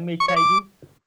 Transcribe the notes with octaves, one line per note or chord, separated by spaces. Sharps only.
C#6
C#5
D6